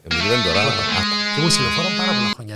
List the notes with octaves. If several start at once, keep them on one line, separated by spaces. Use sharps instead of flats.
A#3
A3
A3
G#3